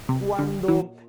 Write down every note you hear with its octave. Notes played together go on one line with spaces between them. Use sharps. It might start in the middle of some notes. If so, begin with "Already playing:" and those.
C3
D3
E3